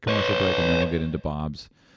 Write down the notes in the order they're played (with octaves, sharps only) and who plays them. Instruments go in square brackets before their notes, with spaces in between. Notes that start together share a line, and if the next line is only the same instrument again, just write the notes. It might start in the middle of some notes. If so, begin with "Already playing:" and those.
[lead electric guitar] B4 C#5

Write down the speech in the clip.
commercial break and then we'll get into Bob's